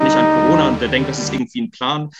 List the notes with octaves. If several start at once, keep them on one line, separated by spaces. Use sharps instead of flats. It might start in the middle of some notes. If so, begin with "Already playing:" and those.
Already playing: D#2 D3 G3 D#4